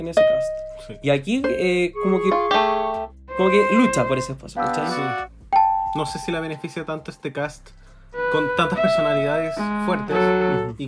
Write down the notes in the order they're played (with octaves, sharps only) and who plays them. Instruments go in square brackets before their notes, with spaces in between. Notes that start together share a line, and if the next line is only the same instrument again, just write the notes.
[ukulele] D#5
C5
[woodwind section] G#4 C#6
[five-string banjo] F4
A3 G4
[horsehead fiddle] C5
[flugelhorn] B3 [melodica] D4 G4 [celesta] F5 E6
[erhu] F#4 [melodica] D5 F#5
[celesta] G5 A5
[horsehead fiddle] B4
E5
G#3
F#3 A4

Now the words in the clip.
en ese cast. Sí. Y aquí eh, como que como que lucha por ese espacio, ¿cachai? Sí. No sé si la beneficia tanto este cast con tantas personalidades fuertes y